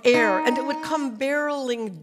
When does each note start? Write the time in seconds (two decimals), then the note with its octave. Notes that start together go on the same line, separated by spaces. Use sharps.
0.14 D#4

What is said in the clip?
air, and it would come barreling